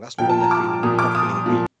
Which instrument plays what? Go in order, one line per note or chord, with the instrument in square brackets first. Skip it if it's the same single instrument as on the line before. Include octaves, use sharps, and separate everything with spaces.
[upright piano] A#2 F3 G5
A5
A#5
D6
A#2 F3 D#6
D6
D#6
A#2 F3